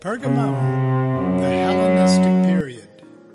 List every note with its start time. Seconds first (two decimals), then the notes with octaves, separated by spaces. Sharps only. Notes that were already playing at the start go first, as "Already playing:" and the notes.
0.22 C#3
0.55 C3
1.21 F#2 F#3